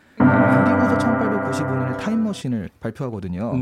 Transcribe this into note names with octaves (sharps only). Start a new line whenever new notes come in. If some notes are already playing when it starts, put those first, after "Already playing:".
G2 C3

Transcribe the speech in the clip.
음. 그리고서 1895년에 타임머신을 발표하거든요.